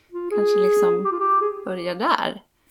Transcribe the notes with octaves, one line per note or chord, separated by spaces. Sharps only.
F4
G#4
G4
F4
G4
G#4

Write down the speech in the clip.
Kanske liksom börja där